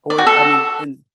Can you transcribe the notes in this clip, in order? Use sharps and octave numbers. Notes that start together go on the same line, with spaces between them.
D5
F#4
A4